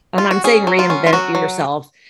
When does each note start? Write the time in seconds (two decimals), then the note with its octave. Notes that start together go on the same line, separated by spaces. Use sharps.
0.18 F4
0.31 F#4
0.44 C#4 G#4
0.67 F#3
0.79 F4
0.90 C#4
1.07 F4
1.13 F#3 F#4
1.35 F#3